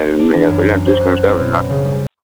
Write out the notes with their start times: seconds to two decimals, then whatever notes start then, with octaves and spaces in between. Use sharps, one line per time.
0.19 D4
0.35 E3
0.49 F#2
0.86 C5
1.01 F#6
1.27 C4
1.40 B2
1.70 C#3
1.85 G3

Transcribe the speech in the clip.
men jeg følger en tidspunkt nok.